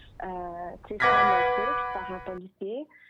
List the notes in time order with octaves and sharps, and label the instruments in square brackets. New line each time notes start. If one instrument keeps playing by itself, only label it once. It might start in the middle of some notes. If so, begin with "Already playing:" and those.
[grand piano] B4 F#5 D6 G#6 A#6 B6